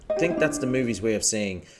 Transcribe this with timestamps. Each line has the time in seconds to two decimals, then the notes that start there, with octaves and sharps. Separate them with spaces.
0.10 D#5
0.17 G4
0.23 C5
0.30 E4
0.37 D4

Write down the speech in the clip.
think that's the movie's way of saying